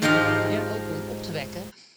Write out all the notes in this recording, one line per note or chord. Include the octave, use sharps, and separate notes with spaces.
G#2 F3 D#4 G4 D#5 F5